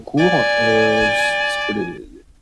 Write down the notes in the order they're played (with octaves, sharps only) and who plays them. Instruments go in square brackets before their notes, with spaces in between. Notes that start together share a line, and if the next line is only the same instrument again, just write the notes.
[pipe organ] D5 [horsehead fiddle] G#5